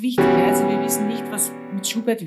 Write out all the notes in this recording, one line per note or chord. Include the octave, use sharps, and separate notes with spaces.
B2 E3 G3 C#4 F#4